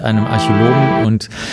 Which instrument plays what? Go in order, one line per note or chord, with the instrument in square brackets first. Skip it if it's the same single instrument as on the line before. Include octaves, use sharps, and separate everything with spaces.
[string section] E3 A3 E4 G4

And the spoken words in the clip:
einem Archäologen und